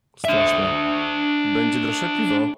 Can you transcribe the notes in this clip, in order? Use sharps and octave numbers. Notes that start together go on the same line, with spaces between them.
D4 E5